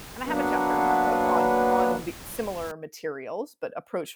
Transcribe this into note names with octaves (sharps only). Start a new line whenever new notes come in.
F#3 A#3 B3 D4 B4